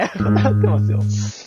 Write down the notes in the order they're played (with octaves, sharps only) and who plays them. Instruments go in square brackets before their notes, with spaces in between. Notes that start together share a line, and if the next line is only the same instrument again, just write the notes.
[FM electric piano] G#2